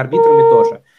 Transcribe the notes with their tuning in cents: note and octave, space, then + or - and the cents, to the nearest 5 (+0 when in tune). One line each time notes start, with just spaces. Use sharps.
A#4 -25